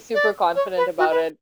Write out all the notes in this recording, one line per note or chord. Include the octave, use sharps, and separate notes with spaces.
D5
C#5
B4
F#4
B4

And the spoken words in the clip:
super confident about it.